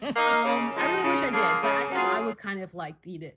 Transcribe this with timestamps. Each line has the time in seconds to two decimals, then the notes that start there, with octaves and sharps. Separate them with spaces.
0.16 A#3 D#4
0.45 C#3
0.75 F3 G#3 D#4
1.03 C#3
1.32 F3 A#3 F4 G#4
1.63 C#3
1.91 F#3 C#4 F4 G#4